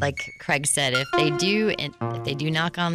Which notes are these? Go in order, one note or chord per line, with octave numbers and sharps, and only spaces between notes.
C#7
F6
F4
A#2